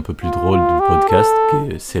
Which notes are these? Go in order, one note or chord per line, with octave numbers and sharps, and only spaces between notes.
F4
F4
G4
A4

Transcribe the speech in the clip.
peu plus drôle du podcast, c'est